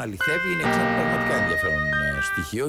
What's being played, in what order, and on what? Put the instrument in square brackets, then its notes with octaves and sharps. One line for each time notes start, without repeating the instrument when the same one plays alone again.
[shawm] C5 [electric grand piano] F#6
[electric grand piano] B1 A#3 G4 [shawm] D#5
[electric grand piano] G6
[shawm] G4